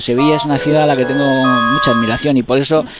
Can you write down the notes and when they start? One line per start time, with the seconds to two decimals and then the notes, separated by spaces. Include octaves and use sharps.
0.18 E5 F5 A#5 D6
0.50 E2 G#2 B4
1.02 D2 G#6
1.44 D5 C6 C#6 D#6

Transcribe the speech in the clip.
Sevilla es una ciudad a la que tengo mucha admiración y por eso